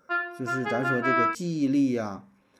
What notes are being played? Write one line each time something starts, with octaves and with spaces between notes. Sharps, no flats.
F4
F4
G#4
F4
E4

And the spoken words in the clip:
就是咱说这个记忆力呀，